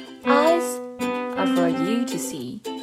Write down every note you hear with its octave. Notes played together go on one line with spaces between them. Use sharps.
B3
B3
C4
C4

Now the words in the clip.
Eyes are for you to see.